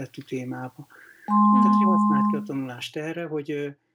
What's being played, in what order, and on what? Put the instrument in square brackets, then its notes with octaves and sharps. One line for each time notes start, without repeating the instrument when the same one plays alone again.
[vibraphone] G#3 C6